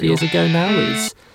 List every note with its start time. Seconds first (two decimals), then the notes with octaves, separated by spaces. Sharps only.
0.18 F#5 A5
0.65 A3